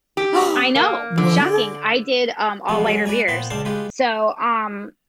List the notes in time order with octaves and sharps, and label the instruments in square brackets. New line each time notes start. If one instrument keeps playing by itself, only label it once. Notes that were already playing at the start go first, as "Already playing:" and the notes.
[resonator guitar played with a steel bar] G4
A#3
D3
[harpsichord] B2 E3 F3 G#3 B3
F#3 G#3 C#4
B4 D5 G#5 A#5
A#2 B3 C5 G5
C#2 C4 D4 F5 A5
G#3 F4 G4 B4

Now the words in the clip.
I know. What? Shocking. I did um all lighter beers. So, um